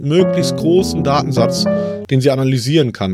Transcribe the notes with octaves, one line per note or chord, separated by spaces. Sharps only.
F3 C#5
C3
A3
E2
F3
C3
F3 C#5
G#2
D5
G#3